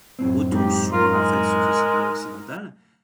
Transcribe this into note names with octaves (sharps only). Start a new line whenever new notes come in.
F#2 A2 C4
G#2 G4
F4 A#4
G#3